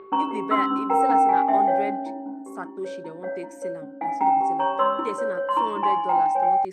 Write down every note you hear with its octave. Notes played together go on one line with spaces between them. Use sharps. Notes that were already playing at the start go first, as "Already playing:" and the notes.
Already playing: G4
C#4 A#5 C#6
G4
C#4 C6 E6
C#4
A#4 G5 A#5
C#4 G5 A#5
G4 F5 G#5
C#4 E5 G5
C#5 F5
C#4
E4
C#4
G4
E4
C#5
E4
C#4 C#5 F5
E4
C#5
C#4
E4 F5 G#5
C#4 G5 A#5
G4
C#5 A#5 C#6
C#5 C6 E6
E4
C#5
C#5
C6
E4 A#5 C#6
E4
G#5 C6
E4
G5 A#5
E4
C#5 G#5
G5